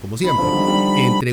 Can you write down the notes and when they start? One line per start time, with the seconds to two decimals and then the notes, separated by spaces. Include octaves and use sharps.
0.24 D#3 B5
0.38 D3 F3
0.52 D#3 G3
0.67 D#3 G3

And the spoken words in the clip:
como siempre. Entre